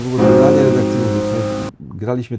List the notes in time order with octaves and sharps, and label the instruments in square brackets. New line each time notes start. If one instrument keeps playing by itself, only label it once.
[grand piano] G#2 F3 C4 F#4